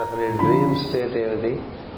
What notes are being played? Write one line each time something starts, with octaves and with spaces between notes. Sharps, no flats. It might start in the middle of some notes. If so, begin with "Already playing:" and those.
Already playing: A#5
D3 F3 B5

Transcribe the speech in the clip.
అసలు ఈ డ్రీమ్ స్టేట్ ఏమిటి?